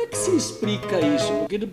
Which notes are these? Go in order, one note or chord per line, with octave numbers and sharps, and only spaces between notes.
G#2
A2
B2
G#3
E3
G#3